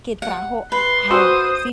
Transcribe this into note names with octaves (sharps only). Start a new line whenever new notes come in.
F#5
B4 C6
F#4 C5 C6 D#6 E6